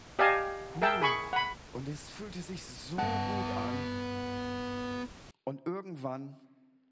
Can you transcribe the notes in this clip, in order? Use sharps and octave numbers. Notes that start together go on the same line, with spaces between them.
G4 D5 D#5 F5 G#5 A5
G#4 A#4 E5 G5 A5 E6
G#4 B5 C#6
F#5 B5
G2 B3 F#5 A5